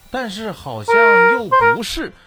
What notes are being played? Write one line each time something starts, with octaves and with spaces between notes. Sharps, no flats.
A#4
C5
A#4